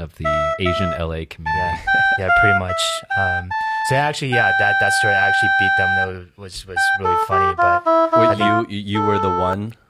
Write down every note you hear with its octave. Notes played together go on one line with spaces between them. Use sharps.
E5
E5
A5
G5
F5
E5
G5
A5
G5
G5
A4
G4
F4
E4
E4
F4
A4